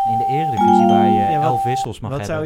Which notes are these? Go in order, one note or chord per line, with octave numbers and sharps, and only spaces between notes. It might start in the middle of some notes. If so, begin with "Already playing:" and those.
Already playing: G5
G3 A#3 F4 G#5
G5
F5
G5